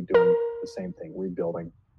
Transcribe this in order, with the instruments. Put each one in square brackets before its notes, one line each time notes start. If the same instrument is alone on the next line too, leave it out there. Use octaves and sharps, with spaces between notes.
[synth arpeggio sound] A#4